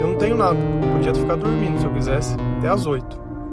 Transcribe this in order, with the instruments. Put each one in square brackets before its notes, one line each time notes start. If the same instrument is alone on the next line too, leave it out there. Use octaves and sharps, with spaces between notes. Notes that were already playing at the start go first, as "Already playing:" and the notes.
Already playing: [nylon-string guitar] A4
D#3
D#3
C3 G4
D#3
D#3
B2
B2
B2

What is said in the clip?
Eu não tenho nada. Podia ficar dormindo se eu quisesse. Até as 8.